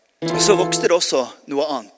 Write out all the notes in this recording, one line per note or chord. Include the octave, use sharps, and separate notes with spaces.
E3 E4 F4 A4